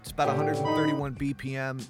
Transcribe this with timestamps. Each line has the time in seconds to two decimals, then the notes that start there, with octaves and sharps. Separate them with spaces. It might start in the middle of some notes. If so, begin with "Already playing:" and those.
0.24 A2 D3 E3 G4
0.65 D#4 B5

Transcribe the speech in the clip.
It's about 131 BPM.